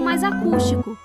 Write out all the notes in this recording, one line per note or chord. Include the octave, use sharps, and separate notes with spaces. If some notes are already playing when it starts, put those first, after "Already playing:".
Already playing: C4
G3
G3
A3
F#2 B3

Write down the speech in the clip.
mais acústico